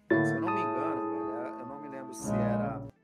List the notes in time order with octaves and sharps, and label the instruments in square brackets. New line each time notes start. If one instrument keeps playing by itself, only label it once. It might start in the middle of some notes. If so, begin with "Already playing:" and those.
[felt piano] A2 [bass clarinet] D3 [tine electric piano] A#3 E4 A6
[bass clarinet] G#4 [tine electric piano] A5 D#6
[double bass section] A#1 C#3 [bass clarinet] G#3